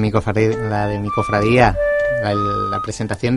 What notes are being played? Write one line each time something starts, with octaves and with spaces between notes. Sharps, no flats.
A4
A5
D6
D5
D#6